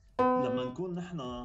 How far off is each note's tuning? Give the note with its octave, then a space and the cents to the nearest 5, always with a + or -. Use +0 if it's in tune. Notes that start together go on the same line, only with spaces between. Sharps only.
B3 +40